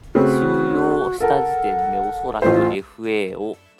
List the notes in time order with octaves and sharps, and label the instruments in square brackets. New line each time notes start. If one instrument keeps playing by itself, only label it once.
[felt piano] C#3 A3 C4 [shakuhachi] F#4
[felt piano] A4 A#4 A5 [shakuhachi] F#5
[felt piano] A1 A3 C5 [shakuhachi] F4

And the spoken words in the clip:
終了した時点でおそらく FA を、